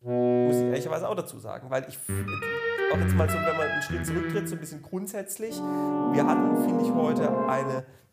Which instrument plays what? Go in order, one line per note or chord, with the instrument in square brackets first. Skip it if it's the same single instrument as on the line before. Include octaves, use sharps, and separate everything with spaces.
[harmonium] B2
[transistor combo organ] G2
D#6
A#4
G4
F#2
E5
G#5
E2
E3
[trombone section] C#3 F#3 D4
[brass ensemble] B2 G#3 A#3
[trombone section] C#3 A3 C5